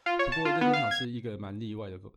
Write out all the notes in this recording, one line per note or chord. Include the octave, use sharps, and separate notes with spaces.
F4
C#5
A5
F4
B3
F5
G#6